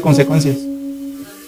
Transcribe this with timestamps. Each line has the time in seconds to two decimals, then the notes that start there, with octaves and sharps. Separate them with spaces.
0.12 C#4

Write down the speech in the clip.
consecuencias.